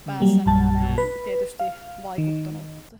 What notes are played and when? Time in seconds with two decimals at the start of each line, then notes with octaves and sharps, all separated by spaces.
0.20 F#3 G3 A#3
0.46 A#1 F#2 G3 A5
0.98 B4
1.59 F5
2.18 D#3